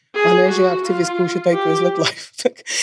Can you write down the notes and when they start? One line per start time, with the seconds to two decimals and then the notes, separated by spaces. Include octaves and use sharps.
0.15 G#4
0.49 F#4
0.85 F4
1.53 G4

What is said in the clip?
a ne, že já chci vyzkoušet tady Quizlet Live, tak,